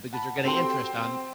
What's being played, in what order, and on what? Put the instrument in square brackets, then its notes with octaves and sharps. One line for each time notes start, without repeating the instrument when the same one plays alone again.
[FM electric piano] F#5 A5 B5
[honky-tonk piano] C4 G5 C6 [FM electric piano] F#4 G4 A4